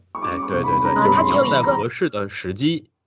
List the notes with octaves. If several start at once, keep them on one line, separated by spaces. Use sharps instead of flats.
C#6
C#4 D6
C#6
C2
B5
C#4 A#5
B5
C2 C6
C#6
E3 B5
A#5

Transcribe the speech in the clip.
哎，对对对，就是你要在合适的时机。